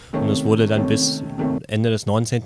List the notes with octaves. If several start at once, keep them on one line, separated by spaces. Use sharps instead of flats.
C3 D#3 A3 C#4
C3 D#3 A3 C#4
C3 D#3 A3 C#4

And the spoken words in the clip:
Und es wurde dann bis Ende des 19.